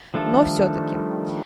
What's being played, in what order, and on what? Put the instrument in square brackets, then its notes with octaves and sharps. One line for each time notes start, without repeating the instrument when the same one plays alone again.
[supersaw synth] D#3 G3 [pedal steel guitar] F3 A3 D4 A4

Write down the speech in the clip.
Но все-таки.